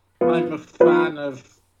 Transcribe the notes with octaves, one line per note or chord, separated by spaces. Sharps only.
F3 B3 F4
F3 B3 F4 B4